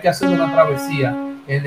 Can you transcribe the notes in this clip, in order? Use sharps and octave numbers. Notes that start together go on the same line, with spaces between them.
C#4